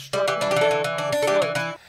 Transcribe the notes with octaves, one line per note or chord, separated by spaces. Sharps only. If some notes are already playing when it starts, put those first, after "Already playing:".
G3 E4
E3 G4
D4 E4
G4
E3 A4
E3
E3
D4
D4
A4
E3 G4
E3
E3 E4